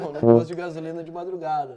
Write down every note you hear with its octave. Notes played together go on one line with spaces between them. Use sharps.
A#2